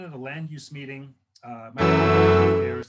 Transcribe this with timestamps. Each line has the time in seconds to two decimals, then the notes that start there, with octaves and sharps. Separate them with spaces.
1.79 F#2 E3 F#3 A3 A4 E6